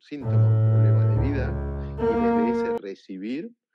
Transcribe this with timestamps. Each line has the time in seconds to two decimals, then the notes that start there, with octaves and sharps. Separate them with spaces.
0.21 A2
1.15 C#2
1.98 A#3